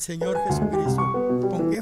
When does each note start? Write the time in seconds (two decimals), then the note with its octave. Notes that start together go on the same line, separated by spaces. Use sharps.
0.21 B4
0.35 G#5
0.49 D2
0.62 G#3
0.73 G4
0.85 C2
0.98 C#6
1.14 B3
1.29 B2
1.43 G3
1.59 E3